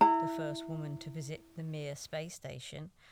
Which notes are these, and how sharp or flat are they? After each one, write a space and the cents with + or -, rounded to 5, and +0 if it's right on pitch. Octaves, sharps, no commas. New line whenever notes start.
E4 +0 A#5 -30